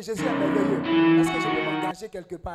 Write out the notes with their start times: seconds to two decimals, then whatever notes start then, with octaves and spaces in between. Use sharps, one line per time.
0.18 F#2 D#3
0.85 E3
1.26 F#4
1.45 D#3